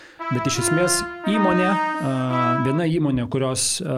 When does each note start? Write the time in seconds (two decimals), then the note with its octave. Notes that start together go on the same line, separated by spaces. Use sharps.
0.20 E4
0.55 F4
1.25 D#4
2.30 E4